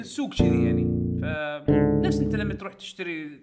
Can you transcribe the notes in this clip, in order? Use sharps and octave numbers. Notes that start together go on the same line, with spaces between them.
A#1 F2 A#2 D3
C#2 G#2 D3